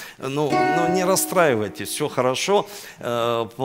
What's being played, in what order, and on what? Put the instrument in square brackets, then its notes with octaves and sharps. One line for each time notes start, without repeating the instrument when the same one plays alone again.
[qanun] D#4 F#4